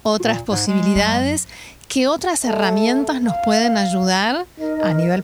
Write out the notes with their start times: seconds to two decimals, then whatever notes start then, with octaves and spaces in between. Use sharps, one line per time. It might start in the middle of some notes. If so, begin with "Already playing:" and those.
0.23 A#2
0.51 G#2
0.67 G#3
0.95 F#2
2.45 A3
3.27 F5
4.60 D#4 A#4 D#5